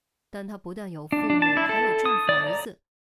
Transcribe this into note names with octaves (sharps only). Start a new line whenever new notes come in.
D4
D4
A5
E4
A4
D#6
D5
A#5